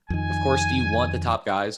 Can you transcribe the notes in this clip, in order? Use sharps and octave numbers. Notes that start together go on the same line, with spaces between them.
F2 D#3 G#5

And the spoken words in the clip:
of course, do you want the top guys?